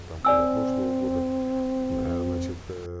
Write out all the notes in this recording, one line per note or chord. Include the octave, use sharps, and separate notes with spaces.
C4 D5 G#5 E6